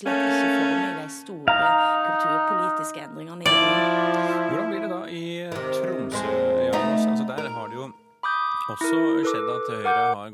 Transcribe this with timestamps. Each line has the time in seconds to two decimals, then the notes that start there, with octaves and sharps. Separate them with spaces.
0.04 A3 A#3 C#4
1.48 D#4 F5 A#5
3.46 F3 E4 D5
5.52 C3 D#3
6.12 F2 G#3 C4
6.73 A3 B3 D#4
7.38 A#4
8.23 B5 D6 D#6 G6
8.81 E4 A#4
9.23 A4 B4 D6
9.84 A#4 F#5 D6 G6